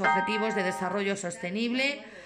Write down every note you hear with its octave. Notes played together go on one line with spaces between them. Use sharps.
G5 A#5 D#6 G6 C7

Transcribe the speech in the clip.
objetivos de desarrollo sostenible